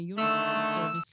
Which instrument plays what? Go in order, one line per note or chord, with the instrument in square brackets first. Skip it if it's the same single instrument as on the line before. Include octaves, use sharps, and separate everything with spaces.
[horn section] D3 D#3 A3 [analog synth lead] E6